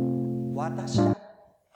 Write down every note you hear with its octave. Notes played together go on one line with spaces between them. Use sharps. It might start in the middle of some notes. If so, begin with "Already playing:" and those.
Already playing: C3 A3 C4 F4
A2 G3 D4 F4